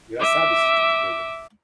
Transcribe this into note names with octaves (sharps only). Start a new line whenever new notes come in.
E5 D6